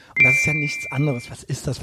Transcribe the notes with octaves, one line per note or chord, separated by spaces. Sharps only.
C7 D7